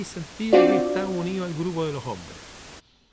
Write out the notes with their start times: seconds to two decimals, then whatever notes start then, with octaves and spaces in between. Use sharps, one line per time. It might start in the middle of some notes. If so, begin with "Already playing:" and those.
0.53 C4 D4 F4 F#4 D5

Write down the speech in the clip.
y sentía que estaba unido al grupo de los hombres.